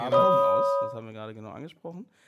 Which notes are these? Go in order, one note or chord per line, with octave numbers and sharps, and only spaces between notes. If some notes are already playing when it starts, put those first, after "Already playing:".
C#5 B5 D#6